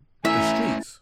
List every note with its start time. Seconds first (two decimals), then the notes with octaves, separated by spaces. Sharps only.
0.25 A3 C#4 E4 E5 G#5 A#5